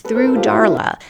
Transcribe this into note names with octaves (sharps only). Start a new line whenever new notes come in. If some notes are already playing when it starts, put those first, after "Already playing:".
A4 B4
A#4 C5
A4 B4
F4 G4
E4 F#4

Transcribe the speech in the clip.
through Darla.